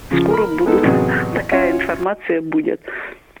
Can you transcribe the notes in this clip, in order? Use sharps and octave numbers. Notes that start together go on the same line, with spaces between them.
C#3 F3
A#4 B5
G#3 B3 D#4 A4
A1 C3 F#3 B3 G#4
C#4 F4 F#4 C#5 E5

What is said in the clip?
скоро будут, такая информация будет.